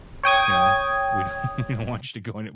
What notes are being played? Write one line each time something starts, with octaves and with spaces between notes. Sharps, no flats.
C#5 G5 D#6 G#6